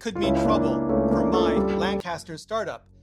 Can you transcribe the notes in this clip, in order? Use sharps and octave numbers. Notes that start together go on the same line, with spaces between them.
F4
C#2 C#4 E4
C#4
A#3 D4
C#2
C#2 A3 C#4
C#4
A#3 D4
C#2
F4 A4
G3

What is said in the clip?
could mean trouble for my Lancaster startup.